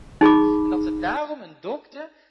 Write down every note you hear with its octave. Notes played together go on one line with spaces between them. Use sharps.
D#4 G#4 B5 D6